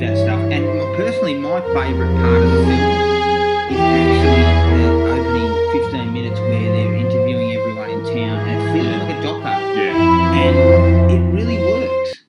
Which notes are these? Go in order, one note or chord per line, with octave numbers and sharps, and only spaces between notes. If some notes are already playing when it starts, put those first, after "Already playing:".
Already playing: G2 E3
C#5
C5
E2 C3 F3 A#4
A#4
G#4
E2 E3 G4
G#4
A#4
G#2 F3
C5
C5
C5
G#2 E3 A#4
G#4
G4
F2 E3 E4
C5
C5